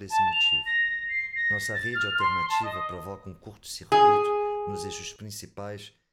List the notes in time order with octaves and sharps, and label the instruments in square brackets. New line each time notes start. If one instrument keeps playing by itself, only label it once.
[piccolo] A5
F7
A#6
C7
A#6
A6
F6
C6
A5
D#5
[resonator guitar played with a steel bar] G#4